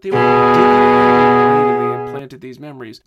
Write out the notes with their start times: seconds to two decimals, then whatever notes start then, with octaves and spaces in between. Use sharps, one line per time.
0.11 B2 G#4